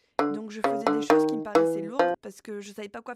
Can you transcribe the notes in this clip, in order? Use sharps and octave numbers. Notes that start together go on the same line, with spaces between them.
D3
C#3
D3
D#3
E3
F3